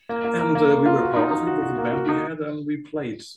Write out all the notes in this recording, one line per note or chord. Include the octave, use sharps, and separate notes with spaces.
A#3
A#3
A#4
A#3
A#3
F4
F#4
D#4
D#4
F#4
F#4
A#3
F#4
D#4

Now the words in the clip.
and uh, we were part of it with the band we had, and we played